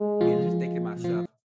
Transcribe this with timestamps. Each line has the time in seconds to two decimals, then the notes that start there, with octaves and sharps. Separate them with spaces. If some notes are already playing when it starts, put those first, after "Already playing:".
Already playing: G#3
0.21 F3 F4
1.04 F3 F4